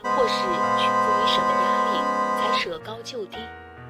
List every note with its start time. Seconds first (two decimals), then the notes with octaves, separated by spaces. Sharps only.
0.04 G#3 B3 C5 B5